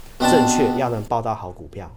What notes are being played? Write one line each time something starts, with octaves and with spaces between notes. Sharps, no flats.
B2 C4 D4 A5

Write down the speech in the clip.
正确，要能抱到好股票。